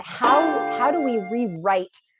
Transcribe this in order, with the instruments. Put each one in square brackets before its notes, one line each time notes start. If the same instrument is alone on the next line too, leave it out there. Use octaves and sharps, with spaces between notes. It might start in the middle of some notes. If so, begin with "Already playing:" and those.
[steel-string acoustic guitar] D2 A4 [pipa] D3 G4 [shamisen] D4 F4 B5 [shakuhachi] F5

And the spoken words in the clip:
how how do we rewrite